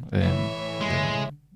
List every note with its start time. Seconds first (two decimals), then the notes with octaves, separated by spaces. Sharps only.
0.21 A2 E3 C#5 E5
0.81 G#3